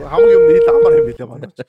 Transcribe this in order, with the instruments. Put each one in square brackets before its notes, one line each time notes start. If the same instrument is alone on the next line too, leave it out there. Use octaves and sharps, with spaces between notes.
[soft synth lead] A#4